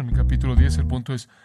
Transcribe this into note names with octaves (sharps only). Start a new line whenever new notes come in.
B1
D#2